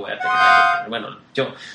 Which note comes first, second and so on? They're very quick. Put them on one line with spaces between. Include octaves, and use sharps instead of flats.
F#5 C6 D#6 G6 F5